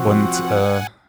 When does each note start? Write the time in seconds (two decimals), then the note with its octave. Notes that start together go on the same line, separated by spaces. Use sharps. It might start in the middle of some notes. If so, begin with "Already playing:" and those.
Already playing: F3 C4 F#4 F#5
0.27 G#5